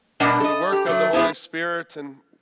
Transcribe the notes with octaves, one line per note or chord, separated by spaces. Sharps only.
B2 G3 D4 A#4 D#5 F#5
A4 D#5
G4
F#3 A3
G#3 A3 B3 E4